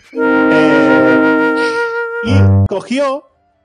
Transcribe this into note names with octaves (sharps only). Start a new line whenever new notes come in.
C4 D#4 A#4
G2